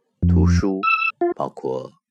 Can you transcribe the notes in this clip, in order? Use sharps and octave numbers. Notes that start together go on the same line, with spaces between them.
F2
E6
F4